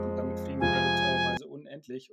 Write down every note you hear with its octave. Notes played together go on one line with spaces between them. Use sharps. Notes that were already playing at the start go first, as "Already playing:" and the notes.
Already playing: F2 F3 G#3
F2 C3 G#3 F4 G#5